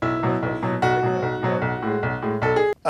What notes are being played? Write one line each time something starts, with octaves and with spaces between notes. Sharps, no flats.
B1 E4
B2 F#3
B1
B2 F#3
B1 F#4
B2 F#3
B1
B2 F#3
B1
A2 G#3
B1
A2 G#3
B1 A4
G#4